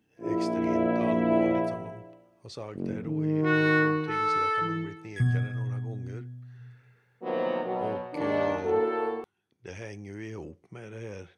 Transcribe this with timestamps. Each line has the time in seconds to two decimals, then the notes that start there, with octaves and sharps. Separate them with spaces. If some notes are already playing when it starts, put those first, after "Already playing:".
0.20 A#1 E4
2.75 F#1
3.05 D#3
3.44 F#4
4.08 A4
4.61 E3
5.16 B2 G#6
7.23 C3 D#3 F3 F#3 A#3 B3
7.65 B2 F#3
8.14 D#2 D#3 D4
8.64 A2 A#3 F#4 A4